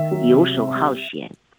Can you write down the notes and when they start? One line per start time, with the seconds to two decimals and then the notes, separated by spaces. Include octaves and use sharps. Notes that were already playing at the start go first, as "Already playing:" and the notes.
Already playing: D#3 E5
0.11 F#3
0.33 C3
0.54 C4
0.75 G3